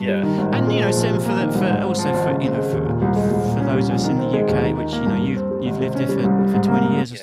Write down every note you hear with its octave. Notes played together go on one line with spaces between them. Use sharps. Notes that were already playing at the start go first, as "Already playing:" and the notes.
Already playing: G2
G3
D#3
G#1
A#2
G#3
F3
A#1
C3
A#3
D#3
C2
G#2
C4
F3
G#1
C#3
C4
G#3
D#2
A#2
C2
G#3
C2
A#2
C#4
G3
A#1
D#3
C4
G#3
D#2
D#3
D#4
A#3
G2
G2
C4
G3
G#1
C3
C#4
G3
C2
G3
G#2
A#3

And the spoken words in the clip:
yeah, And you know, same for the for also for you know for for those of us in the UK, which you know you've you've lived here for, for twenty years or Yeah.